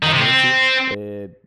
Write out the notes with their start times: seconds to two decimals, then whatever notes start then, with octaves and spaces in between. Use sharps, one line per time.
0.03 D#3
0.12 C3
0.21 C4